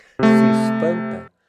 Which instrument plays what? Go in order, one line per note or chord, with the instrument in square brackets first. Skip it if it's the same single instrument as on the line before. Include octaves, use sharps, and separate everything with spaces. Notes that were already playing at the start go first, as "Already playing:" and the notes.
[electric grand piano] C3 A3